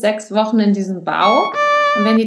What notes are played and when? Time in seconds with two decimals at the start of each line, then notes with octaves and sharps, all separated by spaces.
1.22 C#6
1.55 D5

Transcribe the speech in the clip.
sechs Wochen in diesem Bau. Und wenn die